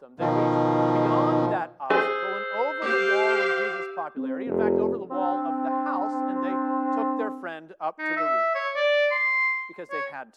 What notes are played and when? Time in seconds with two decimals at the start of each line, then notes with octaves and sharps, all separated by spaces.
0.19 B2 D#3 F3
1.90 G#4 C5 E6
2.82 G4 F5 D6 G6
4.17 C4
4.47 F1
5.11 C4 D4
7.99 D#4
8.16 E5
8.55 C#5
8.76 D5
9.11 C6
9.91 C#5